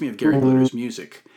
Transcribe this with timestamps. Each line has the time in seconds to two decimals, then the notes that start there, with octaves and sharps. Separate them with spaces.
0.24 D#3
0.32 C#3
0.41 C3